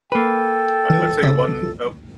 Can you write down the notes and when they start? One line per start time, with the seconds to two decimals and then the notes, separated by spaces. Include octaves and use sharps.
0.12 A#3 A4 B4 G5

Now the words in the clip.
I- I'll tell you um, one. Oh,